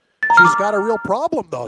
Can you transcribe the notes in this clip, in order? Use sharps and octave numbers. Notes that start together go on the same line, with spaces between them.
A6
A#5
F6
D6